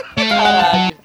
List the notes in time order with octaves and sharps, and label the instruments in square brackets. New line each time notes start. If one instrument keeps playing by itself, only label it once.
[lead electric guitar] A3
[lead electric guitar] G#3 [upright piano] F5
[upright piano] F#5
A5
[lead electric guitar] F#3 [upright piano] A5